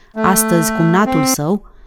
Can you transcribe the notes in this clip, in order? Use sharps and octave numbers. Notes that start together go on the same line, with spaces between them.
A3
C4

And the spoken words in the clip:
astăzi cumnatul său,